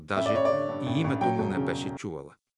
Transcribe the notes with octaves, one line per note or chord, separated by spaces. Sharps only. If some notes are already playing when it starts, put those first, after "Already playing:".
A1 E5
D5
A1 C#5
D5
D3
G2
A1
A1
F#3 G5
E1
C#3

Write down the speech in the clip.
даже и името му не беше чувала.